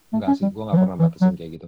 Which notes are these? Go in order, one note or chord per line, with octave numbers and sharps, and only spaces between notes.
A3
C#4
G3
E3
F#3
E3
F#3